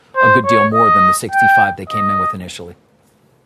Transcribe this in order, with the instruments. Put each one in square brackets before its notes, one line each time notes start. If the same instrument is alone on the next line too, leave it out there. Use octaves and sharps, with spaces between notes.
[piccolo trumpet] C5
C#5
D#5
G5
D#5